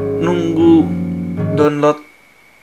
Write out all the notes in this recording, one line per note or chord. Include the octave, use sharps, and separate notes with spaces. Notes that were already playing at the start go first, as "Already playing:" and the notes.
Already playing: G#1 G#2 F#3 C#4
F#2 F3 A#3
G#2 D#3 F#3